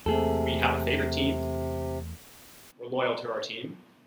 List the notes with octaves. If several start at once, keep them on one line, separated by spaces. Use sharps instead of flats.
E2 C3 A3 A#3 G#4 A4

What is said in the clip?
We have a favorite team, we're loyal to our team,